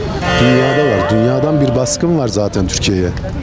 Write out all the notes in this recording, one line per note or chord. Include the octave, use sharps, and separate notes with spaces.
D3 F3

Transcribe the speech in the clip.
Dünyada var. Dünyadan bir baskın var zaten Türkiye'ye.